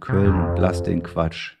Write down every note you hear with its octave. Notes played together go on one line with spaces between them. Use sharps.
C3
F2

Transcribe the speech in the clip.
Köln und lasst den Quatsch.